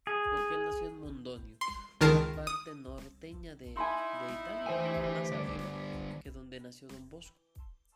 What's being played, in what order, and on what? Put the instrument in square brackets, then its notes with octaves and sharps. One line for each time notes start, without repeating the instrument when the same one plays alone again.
[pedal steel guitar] G#4
[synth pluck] C6
C#2 D#3 A#4 A5 C7 D7
D#6
[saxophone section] D#4 E4 [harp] G#5 B5 C6
[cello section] D2 G4 [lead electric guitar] E3 G#5 [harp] C5 G5
[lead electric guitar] D3 G3 [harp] D5